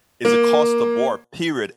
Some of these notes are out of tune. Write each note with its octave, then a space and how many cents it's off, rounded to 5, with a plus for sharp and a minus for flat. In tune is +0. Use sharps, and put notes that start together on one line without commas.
A#3 +15